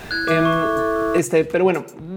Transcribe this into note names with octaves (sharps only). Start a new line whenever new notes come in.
E4 F#6 G#6
E5 D6
E4 C#6
A4
A4
E4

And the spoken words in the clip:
Em, este, pero bueno,